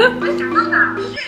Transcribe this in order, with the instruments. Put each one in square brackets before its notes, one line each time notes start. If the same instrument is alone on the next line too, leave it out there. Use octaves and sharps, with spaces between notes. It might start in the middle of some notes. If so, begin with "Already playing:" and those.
Already playing: [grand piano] A1 A2 E3 G3 B3
[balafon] F4
E4
G4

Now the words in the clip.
我们想到哪去